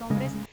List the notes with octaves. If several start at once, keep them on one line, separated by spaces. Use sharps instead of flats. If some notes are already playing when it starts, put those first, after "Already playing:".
C#3 G#3